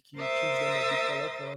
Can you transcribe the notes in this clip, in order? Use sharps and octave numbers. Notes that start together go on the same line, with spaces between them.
A#4 C5 E5 D#6 A6